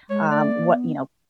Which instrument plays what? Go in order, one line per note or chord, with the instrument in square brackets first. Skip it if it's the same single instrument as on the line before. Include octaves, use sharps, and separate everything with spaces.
[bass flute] G#3 [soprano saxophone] C#5
[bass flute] A3 [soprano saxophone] D5
[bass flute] A#3
B3